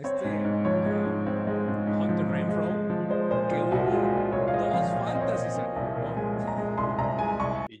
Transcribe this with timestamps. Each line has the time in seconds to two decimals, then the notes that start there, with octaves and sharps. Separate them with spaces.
0.04 C4 C#5
0.24 G#2
0.45 G#2
0.65 F3 C#5
0.86 G#3
1.06 G#2
1.27 C4
1.47 G#3
1.68 G#2
1.87 G#2
2.09 F3
2.29 F3
2.49 G#3
2.70 G#3
2.90 F3
3.10 G#3 C5
3.31 A#2 C5
3.51 A#2 F4
3.72 C2 F#4
3.88 G#3 F4
4.13 A#2 F4
4.32 C2 C#5
4.48 F5
4.54 G#3 D#5
4.73 F3 F5
4.94 A#2 F5
5.07 D#5
5.15 C4
5.21 C#5
5.34 A#2 D#5
5.56 A#2
5.76 C2
5.96 A#2
6.17 G#3 G#5
6.37 A#2
6.47 A#5
6.58 G#3
6.78 C2 C6
6.98 C2 A#5
7.19 G#3 G#5
7.40 C2 C#6